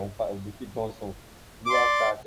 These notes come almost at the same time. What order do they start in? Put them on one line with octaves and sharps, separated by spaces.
D6 C6 D5